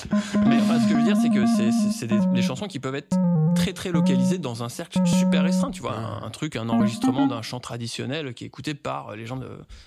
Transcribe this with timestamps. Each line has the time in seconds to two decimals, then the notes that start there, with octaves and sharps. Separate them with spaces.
0.12 G#3
0.35 G#3
0.47 A#3
0.59 G#3
0.71 A#3
0.83 G#3
0.95 A#3
1.07 G#3
1.19 A#3
1.31 G#3
1.43 A#3
1.55 G#3
1.67 A#3
1.79 G#3
2.11 G#3
2.20 F#3
3.12 F#3
3.24 F3
3.35 D#3
3.47 F3
3.94 F3
4.04 F#3
4.96 F#3
5.04 F3
5.13 F#3
6.72 A#3
6.80 G#3
7.03 C4
7.18 C#4